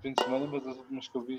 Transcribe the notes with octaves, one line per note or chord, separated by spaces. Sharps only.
B4 A#5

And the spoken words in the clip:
fim de semana, mas as últimas que eu vi